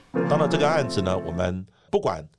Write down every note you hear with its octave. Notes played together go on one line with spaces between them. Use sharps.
C#3 F3 A#3 C#4 F4
A3 C4 F4 A4